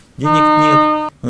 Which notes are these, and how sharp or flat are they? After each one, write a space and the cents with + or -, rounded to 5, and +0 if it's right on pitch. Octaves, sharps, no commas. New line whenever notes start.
D#4 -30